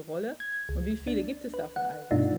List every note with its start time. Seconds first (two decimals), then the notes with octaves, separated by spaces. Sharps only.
0.40 G#6
0.69 C#2
1.07 D4
1.54 B4
1.76 F#5
2.11 G2 B2 A3 D4 D#4 F4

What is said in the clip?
Rolle? Und wie viele gibt es davon eigentlich? Sind